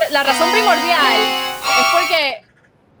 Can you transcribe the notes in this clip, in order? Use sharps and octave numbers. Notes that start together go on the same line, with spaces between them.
B3 F5 A#5 B5 G6
C4 F#4 G#4 F#5
E5 G5 C#6 D6 F6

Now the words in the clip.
la razón primordial es porque